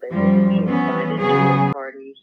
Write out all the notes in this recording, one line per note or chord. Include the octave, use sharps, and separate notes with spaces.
F#2 F3 G3
E3 B3 C#4
C#3 F#3 B3 G#4